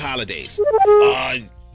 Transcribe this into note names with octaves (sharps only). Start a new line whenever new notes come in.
G#4
D5
A4
G5
G#4